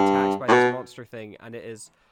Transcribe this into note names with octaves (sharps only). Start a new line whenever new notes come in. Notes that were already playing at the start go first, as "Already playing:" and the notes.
Already playing: G2
A2
B2